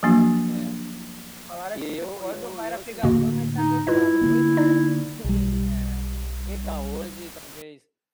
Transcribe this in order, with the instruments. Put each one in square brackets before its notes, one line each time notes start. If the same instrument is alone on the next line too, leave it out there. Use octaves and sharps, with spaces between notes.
[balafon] F3 F#3 A#3 D4 F#4
[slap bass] A2 D3 [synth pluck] A#3 F#4
[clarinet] D#4
[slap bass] G2 [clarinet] E4 [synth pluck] F4 B4 D#5
[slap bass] D3 A#3 B3
[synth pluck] D#4 D5
[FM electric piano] B1 G3